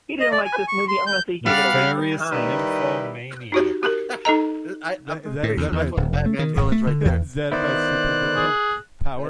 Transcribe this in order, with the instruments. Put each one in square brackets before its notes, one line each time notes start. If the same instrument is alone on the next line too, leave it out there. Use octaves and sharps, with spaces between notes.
[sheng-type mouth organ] D#5
D5
G#5
C#6
C6
G6
[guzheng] G3 D5 [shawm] F5 [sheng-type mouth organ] F#5 B5 F6
[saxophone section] D#3 G3 E4 B4 D5 D#5
[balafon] D#4 F#4 G4
G4 A#4
D#4 A4 D#5 A#5
[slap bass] A2
E2
E2
D1
F1
A3
D#3
G#1
A3
D3
E2
[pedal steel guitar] D#3 B3 E4 [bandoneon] C5 D5 [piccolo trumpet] F#6
[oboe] G#4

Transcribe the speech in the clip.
he didn't like this movie. I'm going to say he gave it a waste Nefarious time. nymphomaniac. I, I'm That- pretty that- sure that that's might- one of Batman's villains right there. Is that my supervillain power?